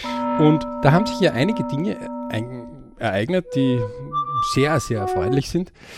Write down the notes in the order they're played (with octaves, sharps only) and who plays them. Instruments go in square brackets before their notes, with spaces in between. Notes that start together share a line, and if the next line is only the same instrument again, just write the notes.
[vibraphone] B3 D5 A#5 E6
[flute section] B4
D6
F#4